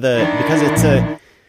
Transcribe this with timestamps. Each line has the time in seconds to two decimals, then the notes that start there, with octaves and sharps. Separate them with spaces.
0.14 D#3 D4 E4
0.77 A#1